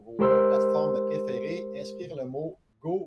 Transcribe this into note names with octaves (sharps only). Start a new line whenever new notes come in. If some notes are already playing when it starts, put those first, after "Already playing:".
G#3 G4 A#4 C5 C6 E6